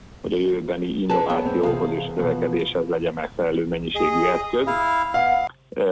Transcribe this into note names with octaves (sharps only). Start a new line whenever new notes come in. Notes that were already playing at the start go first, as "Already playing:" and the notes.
D3 G#4 B4 A5
F#3 B3
G2 C4
E2 C3 G#4 F5
B2 F3 B3
G#4 D#5
E4 F5
B3 F5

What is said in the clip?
hogy a jövőbeni innovációhoz és a növekedéshez legyen megfelelő mennyiségű eszköz.